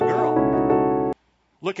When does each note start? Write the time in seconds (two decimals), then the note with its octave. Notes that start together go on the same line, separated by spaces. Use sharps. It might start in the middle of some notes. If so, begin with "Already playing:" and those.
0.01 B2 F#4 A4
0.18 D#4 F#4
0.36 C#2 C#4 E4
0.53 D#4 F#4
0.70 C#2 F#4 A4